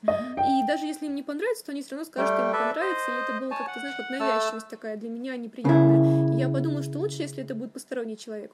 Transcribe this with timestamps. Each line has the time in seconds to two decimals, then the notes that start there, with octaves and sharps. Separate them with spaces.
0.08 D#5
0.37 G5
2.18 G3 A3 G5
2.53 A4 B4 D5 E5
2.81 C5 D#5
3.51 C#5 G#5 A5
3.67 F#5
4.20 A3 A5 E6
5.65 C#3 E4